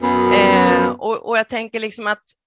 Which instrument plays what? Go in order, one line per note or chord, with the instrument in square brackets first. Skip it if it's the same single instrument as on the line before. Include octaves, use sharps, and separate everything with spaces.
[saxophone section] F#2 B3